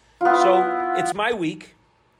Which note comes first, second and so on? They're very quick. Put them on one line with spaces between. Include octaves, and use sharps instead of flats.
F4 B3 E4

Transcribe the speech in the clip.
So it's my week.